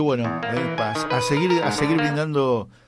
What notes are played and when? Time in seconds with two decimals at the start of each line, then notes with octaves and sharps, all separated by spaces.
0.25 E2
0.43 A#3
0.57 E3
0.78 G#5
0.95 D#3
1.10 B4
1.37 A#4
1.50 A#4
1.63 G#2
1.78 D3
1.98 A#3